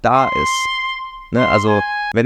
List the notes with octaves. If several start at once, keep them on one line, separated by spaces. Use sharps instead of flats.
C6
C6
G#5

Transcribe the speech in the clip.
da ist. Ne? Also, wenn